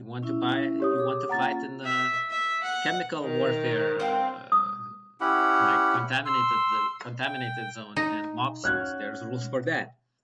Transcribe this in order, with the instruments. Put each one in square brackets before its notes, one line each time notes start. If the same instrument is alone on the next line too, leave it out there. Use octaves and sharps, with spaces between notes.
[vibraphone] C#4 E4 E5
[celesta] G4 C#5 D#6
[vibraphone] G#4 D6
[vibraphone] A#3 C#4 F4 [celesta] F#5 A#5 A6
[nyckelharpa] E5
E5
F#5
[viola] D#3 [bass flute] A#4
[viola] C4 [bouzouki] C5 F5 G5
[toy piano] D#6
[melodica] C#4 E4 G4 F#5
C6 E6
G5
[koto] D#4
[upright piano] C#4 F#4 [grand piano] F6 F#6 G#6